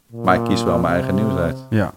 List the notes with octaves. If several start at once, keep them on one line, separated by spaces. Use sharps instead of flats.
A#2
C3